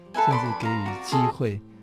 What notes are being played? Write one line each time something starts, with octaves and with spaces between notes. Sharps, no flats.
A4 B4 E5 G#5
D5 B5 C6
B5
F5 A#5
F#4 D5
F4 G#4 A4 D#5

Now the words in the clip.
甚至给予机会，